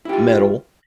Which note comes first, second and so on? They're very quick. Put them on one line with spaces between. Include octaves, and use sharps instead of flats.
E4 G4 F4